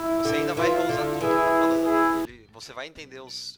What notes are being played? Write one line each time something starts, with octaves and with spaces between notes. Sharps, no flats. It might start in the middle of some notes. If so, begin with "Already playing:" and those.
Already playing: E4
D3
E3 F4
D3
E3 E4 G#4
E4 G#4